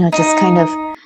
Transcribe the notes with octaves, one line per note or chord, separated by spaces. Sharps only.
D#4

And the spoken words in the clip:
know just kind of